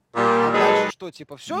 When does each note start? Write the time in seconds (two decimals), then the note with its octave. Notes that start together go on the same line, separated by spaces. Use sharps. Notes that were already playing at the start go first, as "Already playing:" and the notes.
0.16 A#2 G3
0.54 F#3 G#3 D#4 G#4 A4 B4